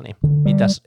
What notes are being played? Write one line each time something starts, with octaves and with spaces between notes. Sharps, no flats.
D3
G3